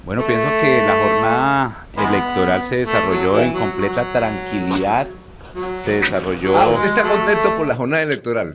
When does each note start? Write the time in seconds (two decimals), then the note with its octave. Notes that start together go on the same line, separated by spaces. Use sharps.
0.18 A3
1.97 E3 G#3 B3
2.86 A3
3.09 F#3
3.31 E3
3.53 F#3
3.76 F#3
5.54 F#3
6.43 F#3
6.73 G#3
7.02 F#3 A3
7.32 A3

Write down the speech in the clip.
Bueno, pienso que la jornada electoral se desarrolló en completa tranquilidad. Se desarrolló. Ah, usted está contento por la jornada electoral.